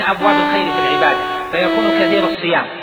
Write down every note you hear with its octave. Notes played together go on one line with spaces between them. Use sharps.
D4
F#4
E4